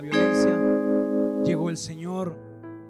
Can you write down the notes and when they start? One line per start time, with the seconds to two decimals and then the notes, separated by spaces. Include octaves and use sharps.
0.12 G#3 C4 D#4 G#4 C5 D5